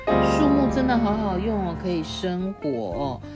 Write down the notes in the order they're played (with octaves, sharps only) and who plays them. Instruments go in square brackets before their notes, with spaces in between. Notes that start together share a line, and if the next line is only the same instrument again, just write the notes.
[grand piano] D2 G3 C4 F4 G#4 D#5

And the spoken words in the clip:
树木真的好好用哦，可以生火哦。